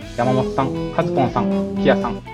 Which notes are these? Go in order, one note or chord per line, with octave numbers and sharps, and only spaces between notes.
G#3
E3
F3
G3
G3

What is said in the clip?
山本さん、 kazupon さん、キヤさん、